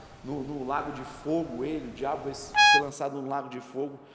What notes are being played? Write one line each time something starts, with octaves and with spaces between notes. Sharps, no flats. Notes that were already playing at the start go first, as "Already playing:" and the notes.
G#5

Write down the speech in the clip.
no, no, lago de fogo, ele, o diabo vai ser lançado no lago de fogo